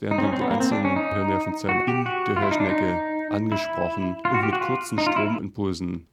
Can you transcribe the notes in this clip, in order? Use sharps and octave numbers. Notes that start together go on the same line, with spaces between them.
D#4
C4
C#4
C4
B3
A#3
C4
D4
C#4
D#4
F#4
G4
F#4
F4
E4
D#4
D4
D#4
E4
F4
F#4
G4
F#4
F4
D#4
F4
E4